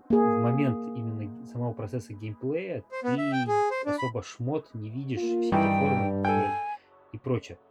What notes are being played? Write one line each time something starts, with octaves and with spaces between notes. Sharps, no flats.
A#3 G#4
C5
B3
E5
G5
G#4
C5
D4
B5
A#3 F4
G2 D#3 E3 G3 G5
A4 G5 G#5